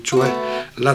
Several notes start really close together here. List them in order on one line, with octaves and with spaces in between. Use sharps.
F4 F#4 B3 A3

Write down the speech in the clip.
cioè la